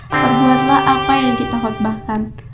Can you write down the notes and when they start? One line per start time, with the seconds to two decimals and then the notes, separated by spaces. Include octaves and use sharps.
0.12 D3 C4 D4 G4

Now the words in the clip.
perbuatlah apa yang kita khotbahkan.